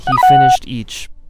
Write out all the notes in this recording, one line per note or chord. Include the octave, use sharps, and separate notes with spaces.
F#5
D#6
B5
F#5